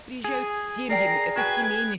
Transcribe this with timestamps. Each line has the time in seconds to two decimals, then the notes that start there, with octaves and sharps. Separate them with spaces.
0.24 G#4
0.89 A#4 D5 G5 A#5 C7
1.36 F#4 B4 G5 G#5 G#6